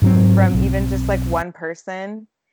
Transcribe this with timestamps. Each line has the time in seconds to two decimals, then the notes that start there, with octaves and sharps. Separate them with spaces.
0.02 G#2 F#3 C4
0.50 B1 C4